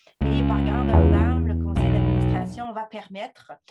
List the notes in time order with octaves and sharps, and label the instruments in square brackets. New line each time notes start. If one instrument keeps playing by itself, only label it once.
[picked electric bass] C#2
[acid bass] E2
[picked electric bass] B1